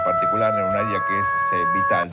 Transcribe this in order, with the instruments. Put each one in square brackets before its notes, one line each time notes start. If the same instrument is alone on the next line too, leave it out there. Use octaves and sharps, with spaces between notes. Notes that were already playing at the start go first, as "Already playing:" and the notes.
Already playing: [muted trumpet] E5
C#5